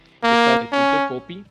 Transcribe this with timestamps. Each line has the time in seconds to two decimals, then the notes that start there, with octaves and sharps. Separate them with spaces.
0.23 A#3
0.72 C#4